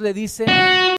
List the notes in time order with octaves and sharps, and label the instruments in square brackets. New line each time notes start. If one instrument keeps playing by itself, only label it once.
[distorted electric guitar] F#4